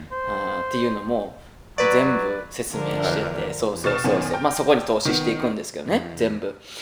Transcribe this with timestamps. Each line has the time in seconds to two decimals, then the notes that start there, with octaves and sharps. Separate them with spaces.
0.12 C5
1.78 F#3 B4 D5
2.71 D3 F3 D4 A#4 D5
3.84 B2 C#6 F6 A6 E7
4.04 F#2 A#2 D#3 B3 C#4
4.31 G5 F6 A#6
5.05 D#3 B3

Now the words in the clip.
あーっていうのももう全部説明してて、はいはいはい。そうそうそうそう、まあそこに投資していくんですけどね、全部。